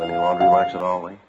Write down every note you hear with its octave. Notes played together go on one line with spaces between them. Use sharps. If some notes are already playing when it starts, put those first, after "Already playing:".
Already playing: F5
F5